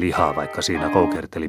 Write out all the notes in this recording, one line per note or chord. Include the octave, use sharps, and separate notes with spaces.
D#4 G4 A4
D4 D#5 G#5 A#5 C6 D6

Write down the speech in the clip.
lihaa, vaikka siinä koukerteli